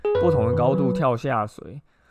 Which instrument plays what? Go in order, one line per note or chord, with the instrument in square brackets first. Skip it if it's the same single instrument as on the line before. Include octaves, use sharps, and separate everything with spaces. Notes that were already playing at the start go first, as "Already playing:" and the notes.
[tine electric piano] G#4
F#2 B4
F#2
D#3
F#3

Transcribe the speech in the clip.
不同的高度跳下水，